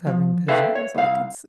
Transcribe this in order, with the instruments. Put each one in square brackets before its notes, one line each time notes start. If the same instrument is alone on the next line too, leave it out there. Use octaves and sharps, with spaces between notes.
[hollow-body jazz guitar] F3
A4 B4 E5 F5 G5 A5
C#5
C2 F5